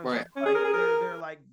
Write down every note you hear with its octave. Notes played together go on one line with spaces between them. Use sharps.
C#4
G#4
A#4
G#4
A#4